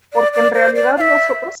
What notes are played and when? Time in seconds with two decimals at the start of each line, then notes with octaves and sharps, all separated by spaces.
0.13 D5
0.34 D5
0.55 C5
0.76 D5
0.97 F5
1.01 E5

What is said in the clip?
porque en realidad nosotros